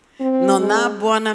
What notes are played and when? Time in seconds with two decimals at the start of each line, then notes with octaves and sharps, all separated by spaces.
0.20 C4
0.59 G#3